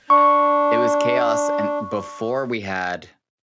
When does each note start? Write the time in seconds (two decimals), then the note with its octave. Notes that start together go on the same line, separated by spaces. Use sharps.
0.10 D4 C#6